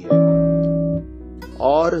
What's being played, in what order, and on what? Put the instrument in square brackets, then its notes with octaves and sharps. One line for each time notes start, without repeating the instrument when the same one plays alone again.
[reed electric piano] E3 C#4 D5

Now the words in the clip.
है। और